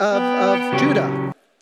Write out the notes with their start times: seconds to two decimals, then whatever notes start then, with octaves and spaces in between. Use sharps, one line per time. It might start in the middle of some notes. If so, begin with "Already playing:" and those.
0.12 B3 G5
0.72 C#3 F#3 G4